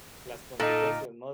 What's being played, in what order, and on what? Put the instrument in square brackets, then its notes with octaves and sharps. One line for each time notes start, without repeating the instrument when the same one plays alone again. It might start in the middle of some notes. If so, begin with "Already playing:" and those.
[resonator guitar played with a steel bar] A#2 [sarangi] D#4 [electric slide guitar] A4